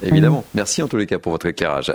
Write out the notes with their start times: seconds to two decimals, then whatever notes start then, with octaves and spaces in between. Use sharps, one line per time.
0.11 D#3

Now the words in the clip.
Évidemment. Merci en tous les cas pour votre éclairage.